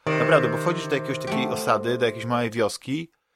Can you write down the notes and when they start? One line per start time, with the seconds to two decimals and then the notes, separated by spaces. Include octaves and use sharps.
0.07 C3 D#3 D5
1.27 A3 F#4 G4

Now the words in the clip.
Naprawdę, bo wchodzisz do jakiegoś takiej osady, do jakiejś małej wioski